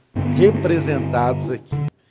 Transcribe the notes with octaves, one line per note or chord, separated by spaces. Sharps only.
G2 D3 C4
B3
B3
A3
C4
D3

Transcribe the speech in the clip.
representados aqui.